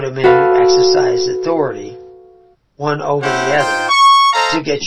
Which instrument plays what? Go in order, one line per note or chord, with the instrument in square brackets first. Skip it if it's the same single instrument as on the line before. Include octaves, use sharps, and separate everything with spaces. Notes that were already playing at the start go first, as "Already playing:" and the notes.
[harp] F#4 A4 B4 F5
[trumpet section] A3 C#4 E4 G4 C5 F#5
D#4 F4 C5 G5
C#6
A4 C5 D#5 F5 A#5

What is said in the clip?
to men who exercise authority, one over the other, to get